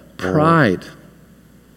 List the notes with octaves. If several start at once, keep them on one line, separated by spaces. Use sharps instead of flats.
F#2